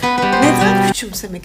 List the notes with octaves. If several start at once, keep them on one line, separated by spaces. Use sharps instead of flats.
B3 B4
G3 B4
C5
B2
G3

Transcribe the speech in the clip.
Neden küçümsemek